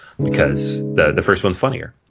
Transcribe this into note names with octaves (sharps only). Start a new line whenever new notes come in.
C#3 G#3 D#4 G#4 B4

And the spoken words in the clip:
because the the first one's funnier.